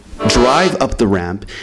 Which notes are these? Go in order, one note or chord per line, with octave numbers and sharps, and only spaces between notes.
G2 D3 A3 D4 E4